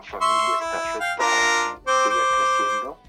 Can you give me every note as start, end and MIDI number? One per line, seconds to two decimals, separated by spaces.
0.21 0.57 76
0.21 0.57 84
0.21 0.57 85
0.61 0.95 64
1.00 1.13 77
1.00 1.13 79
1.19 1.70 62
1.19 1.70 65
1.19 1.70 70
1.87 2.09 60
1.87 2.09 72
1.87 2.09 86
2.10 2.84 72
2.10 2.84 86